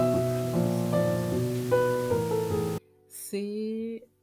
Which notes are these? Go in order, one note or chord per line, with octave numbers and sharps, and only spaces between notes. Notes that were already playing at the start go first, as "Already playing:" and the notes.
Already playing: B2 E5
B2
A#2 F3
A#2 F3 D5
B2
B2 B4
A2 E3 A#4
A4
A2 E3 G#4